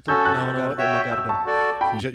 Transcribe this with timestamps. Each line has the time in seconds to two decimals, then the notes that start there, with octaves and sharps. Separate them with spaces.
0.08 C#4 F#4 A4 E6 G6
0.25 F#6 A6
0.78 F#4 C#5 E5 G5
1.11 E6 G6
1.29 A5 C#6
1.46 F#4 A4 D5
1.81 G5 B5